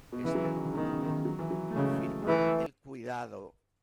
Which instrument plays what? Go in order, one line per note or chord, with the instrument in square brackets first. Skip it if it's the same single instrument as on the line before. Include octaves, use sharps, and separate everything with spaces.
[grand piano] B2
[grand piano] C#3 [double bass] E3
[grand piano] F#3
E3
D#3
C#3
[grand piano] B2 [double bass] D#3
[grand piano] C#3
D#3
F#3
E3
F#3
A3
[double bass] C#3 [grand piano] G#3
[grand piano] G#3
[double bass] E3 [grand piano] A3